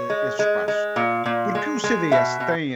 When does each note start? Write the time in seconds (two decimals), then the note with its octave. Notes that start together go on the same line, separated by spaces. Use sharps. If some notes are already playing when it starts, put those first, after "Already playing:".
Already playing: C#5
0.10 G#3
0.39 G#3
0.68 G#3
0.96 A#2
1.26 A#2
1.55 G#3
1.84 G#3
2.12 B2 E5
2.40 B2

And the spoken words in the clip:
esse espaço. Porque o CDS tem